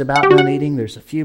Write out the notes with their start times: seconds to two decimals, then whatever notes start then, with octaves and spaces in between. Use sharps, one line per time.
0.16 F#5
0.23 G4
0.31 F#4
0.38 F#5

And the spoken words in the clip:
about done eating, there's a few